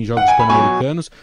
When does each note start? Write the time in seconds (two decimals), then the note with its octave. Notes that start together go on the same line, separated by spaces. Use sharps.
0.17 F#5
0.28 G#5
0.40 B5
0.49 B2 F#3 G#5 C#6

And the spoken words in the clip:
em Jogos Pan-Americanos.